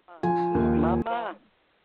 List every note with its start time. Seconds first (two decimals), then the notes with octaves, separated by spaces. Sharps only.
0.23 F3 G#5
0.55 D#2